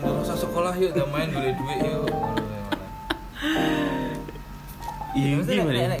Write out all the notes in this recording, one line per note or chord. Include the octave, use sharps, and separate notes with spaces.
A2 G3 A#3 D4 F4 C5
D5
C5
C5
D5
F5
G5
A#5
G5
F2 D#3 A3 D#5
G5
A5
C3 D#3 G3 D4 F4 G5
A#5
C6
A#5
A#5
A5
A5
G5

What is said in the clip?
Usah sekolah yuk udah main golek duit yuk ya iya gimana?